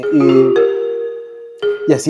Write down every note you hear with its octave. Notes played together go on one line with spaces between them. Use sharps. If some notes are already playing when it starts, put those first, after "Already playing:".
G#4
F4
G4
A#4
G#4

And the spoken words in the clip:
y, y así